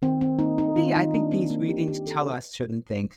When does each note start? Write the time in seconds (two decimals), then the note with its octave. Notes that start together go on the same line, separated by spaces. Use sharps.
0.02 D#3 C4
0.21 C4
0.39 A#3 D#4
0.58 D#4
0.76 D#3 F4
0.96 D#4
1.14 A#3 D4
1.32 C4
1.50 D#3 A#3
1.69 G4
1.88 A#3 G4
2.07 A4